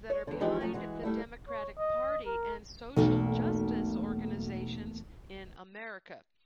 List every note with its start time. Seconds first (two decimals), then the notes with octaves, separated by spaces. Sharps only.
0.10 C#5
0.27 E2 D3
0.41 E3 F3 G#3 D#4 G4
0.61 F3 F#3 A3
0.73 E3 G#3 F#4
1.03 G3 A3 E4
1.48 C#5
1.79 D#5
2.26 A#4
2.96 B1 E2 A3 A#3